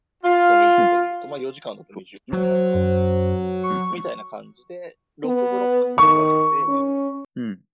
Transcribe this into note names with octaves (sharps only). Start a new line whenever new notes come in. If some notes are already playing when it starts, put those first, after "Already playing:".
F4
F#3 C5
F#2
C#6
B3
D#3 C#6
C#4